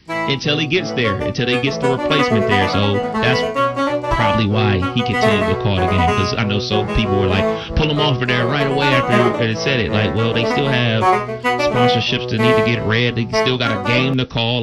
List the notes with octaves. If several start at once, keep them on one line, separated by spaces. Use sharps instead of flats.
A2 E3 E4
B2
A2 E3
B3
B2 C#4
D4
B2
B3
A2 E3 A3
B3
B2 D4
C#4
B3
B2 A3
A3
B3
A2 E3 D4
B3
C#4
C#4
A2 E3 B3
B3
A3
A2 E3 A3
B3
A3
B2 C#4
C#4
B2 D4
D4
E4
A2 E3 D4
B2
B2 C#4
B3
B2 B3
A3
G#3
A3
B2
A2 E3 F#3
G#3
B3
B2 G#3
B2
A2 E3 F#3
G#3
B2
G#3
A2 E3 A3
A2 E3
B2 G#3
A2 E3 G#3
F#3
G#3
A2 E3 A3
B3
D4
A2 E3 C#4
B3
G#3
F#3
A2 E3 G#3
D4
A2 E3
A2 E3
A2 E3 C#4
D4
A3
A2 E3 B3
A3
B2
F#3
B2 G#3
A3
B2 B3
D4
A3
A2 E3 B3
B2
A2 E3 A3
A2 E3
B2
A2 E3 A3
B2 C#4
B3
D4
A2 E3